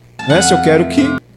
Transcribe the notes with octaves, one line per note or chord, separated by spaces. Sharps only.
A5
F2 F#5
A3
C3